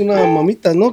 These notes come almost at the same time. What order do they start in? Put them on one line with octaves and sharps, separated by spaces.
G#4 A4 A5 G5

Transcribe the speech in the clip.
una mamita, ¿no?